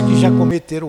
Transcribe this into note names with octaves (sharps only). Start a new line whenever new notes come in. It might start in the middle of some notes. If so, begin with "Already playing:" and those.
Already playing: B2 G#3